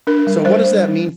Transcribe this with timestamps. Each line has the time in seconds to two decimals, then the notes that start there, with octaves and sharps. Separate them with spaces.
0.07 D4 A#4
0.27 G3
0.45 G3 C5